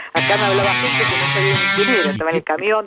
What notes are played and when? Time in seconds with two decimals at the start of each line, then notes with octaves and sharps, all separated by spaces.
0.17 C3
0.40 B2
0.64 B2
0.86 C#3
0.94 C3
1.01 B2
1.09 C3
1.21 C#3
1.55 G3
1.78 G3